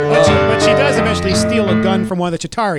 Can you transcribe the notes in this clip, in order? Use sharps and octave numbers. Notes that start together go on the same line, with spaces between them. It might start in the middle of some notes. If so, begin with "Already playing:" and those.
Already playing: D3
D5
G2
D3 D#5
F2
A2
A2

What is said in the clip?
But, she, Um, but she does eventually steal a gun from one of the Chitauri